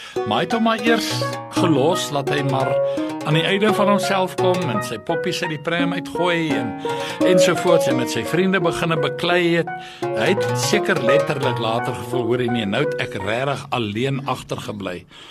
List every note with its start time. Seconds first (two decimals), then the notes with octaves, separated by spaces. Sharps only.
0.16 B3 F#4
0.51 B3 F#5
0.78 B3
0.86 A#3 D#4
1.10 B2
1.21 C#5
1.33 A#2
1.56 B2 D#4
1.92 D#5
2.27 D#3 F#4
2.38 C#3
2.49 B2
2.60 C#3 F5
2.97 F3 D#4
3.09 D#3
3.21 C#3
3.31 D#3 B4
3.69 C#3 F#4
4.03 F5
4.38 B2 F#4
4.54 C#3
4.62 B2
4.74 D#5
5.09 B4
5.44 A#5
5.79 C#4
6.15 A#4
6.50 D#3 C#4
6.85 C#3 A#4
7.00 D#3
7.10 F3
7.20 F#3 D#4
7.44 B3
7.55 B3 F5
7.67 C#4
7.90 A#3 D#4
8.26 C#5
8.61 F4
8.97 B4
9.31 F4
9.67 F#5
10.02 C#3 F4
10.26 A#2
10.37 B4
10.43 A#2
10.49 B2
10.63 C#3
10.72 D#3 F4
10.96 C#3
11.08 D#5
11.19 D#3
11.43 B2 A#4
11.79 F#5
12.13 F4
12.48 F#5
12.84 B4
13.20 A#5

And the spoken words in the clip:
maar hy het hom maar eers gelos laat hy maar aan die einde van homself kom en sy poppies uit die pram uitgooi en ensovoorts en met sy vriende beginne beklei het. Hy het seker letterlik later gevoel hoor hy nie nou het ek regtig alleen agtergebly.